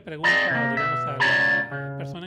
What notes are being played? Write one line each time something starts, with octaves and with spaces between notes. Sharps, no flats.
C4 G#4 B4 D5 D#5 A#5
C3 A#3
B2 E5
C#2 F4 C#5 D5 A#5 B5
C#3